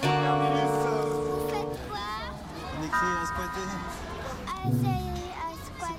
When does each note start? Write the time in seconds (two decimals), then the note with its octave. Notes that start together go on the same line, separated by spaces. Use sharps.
0.03 D3 A#3 F#4
2.92 B5 D#6 F6 G6 A#6
4.64 A#2 C#3 B3
4.94 C#2